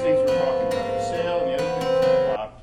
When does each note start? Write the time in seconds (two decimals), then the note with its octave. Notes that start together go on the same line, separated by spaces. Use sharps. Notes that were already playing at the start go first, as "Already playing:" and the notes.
Already playing: G#2 C4
0.27 F3 A3 B3
0.71 G#2 A#3
1.14 F3 A3
1.58 E2 B3
1.81 C4
2.02 C#3 F#3 B3